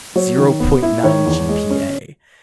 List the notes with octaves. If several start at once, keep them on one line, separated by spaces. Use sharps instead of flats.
F#3 C#5
D#3
B3
E4
D#3 C#5
E2
G#3
C#4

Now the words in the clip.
0.9 GPA,